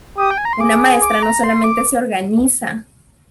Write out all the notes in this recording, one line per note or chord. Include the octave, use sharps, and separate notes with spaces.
G4 D#6
G5
G#5
A#5
C6
G#4 D6
D6
A#5
C6
D6